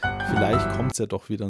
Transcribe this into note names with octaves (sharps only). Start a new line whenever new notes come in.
G1 F#5 F#6
G5 G6
F#2 E3
F#5 F#6
G1 E5 E6